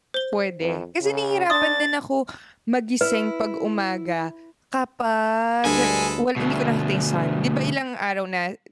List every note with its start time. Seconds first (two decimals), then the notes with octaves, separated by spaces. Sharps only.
0.14 C5 G7
0.61 F2
1.01 C#3
1.50 D4 C6 D#6 A6
3.01 E4 B4
5.65 D2 G2 G#3 A4 G#5 B5
6.36 D2 B2